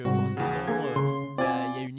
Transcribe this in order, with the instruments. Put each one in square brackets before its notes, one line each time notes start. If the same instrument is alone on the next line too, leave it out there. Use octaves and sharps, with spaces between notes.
[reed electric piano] G#2 C3 G3 [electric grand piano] F#4
[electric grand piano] D#2 C#3 [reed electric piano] F#5
[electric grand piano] D3 [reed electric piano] A#3 G#4 G#6
[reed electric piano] C#3 [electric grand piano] C6
[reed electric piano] C4 F4 G#5 [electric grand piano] D5